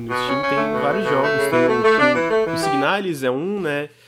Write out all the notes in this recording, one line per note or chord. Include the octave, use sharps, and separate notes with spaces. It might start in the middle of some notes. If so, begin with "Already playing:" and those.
B2
C#4
C#4
A3
B2
A3
B2
A3
C#3
E3
A3
A3
D4
E3
A3
E3
G4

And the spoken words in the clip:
no Steam, tem vários jogos. Tem o, o, o Signalis, é um, né?